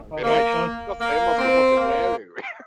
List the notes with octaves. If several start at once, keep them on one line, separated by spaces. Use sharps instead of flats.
A#3
A#3
C4
A#3